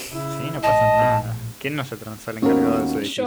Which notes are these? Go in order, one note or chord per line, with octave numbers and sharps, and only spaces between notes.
C#3 E4
A#1 A2 D#5 A5
D#2 B3 C#4 F#4 A#4